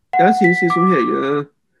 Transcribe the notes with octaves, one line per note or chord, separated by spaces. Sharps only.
F#5
B6
D6